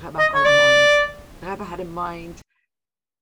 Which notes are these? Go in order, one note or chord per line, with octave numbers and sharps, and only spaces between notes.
D#5
C#5
D5